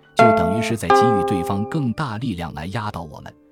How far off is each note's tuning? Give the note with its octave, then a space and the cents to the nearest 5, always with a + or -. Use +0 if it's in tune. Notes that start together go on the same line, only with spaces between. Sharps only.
A3 +0 F5 -30
C4 +0 G4 +40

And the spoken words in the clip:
就等于是在给予对方更大力量来压倒我们，